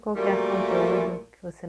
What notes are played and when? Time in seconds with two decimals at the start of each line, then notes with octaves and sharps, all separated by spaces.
0.15 A#2 E3 F#3 G3 A3 A#3